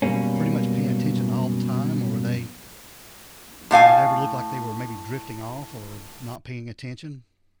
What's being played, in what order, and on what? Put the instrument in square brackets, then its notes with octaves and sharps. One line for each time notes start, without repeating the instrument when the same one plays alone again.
[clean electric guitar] F#2 B2 G3 A#3 C#4
[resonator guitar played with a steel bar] A2 A3 F5 G#5